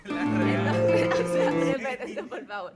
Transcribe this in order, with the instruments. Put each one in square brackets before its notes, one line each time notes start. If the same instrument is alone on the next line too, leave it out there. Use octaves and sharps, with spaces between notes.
[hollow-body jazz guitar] D4
A2
G3
A2
F3
E4
F3
F3
D4
E3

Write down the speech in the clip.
La real. Entonces, o sea, respétense, por favor.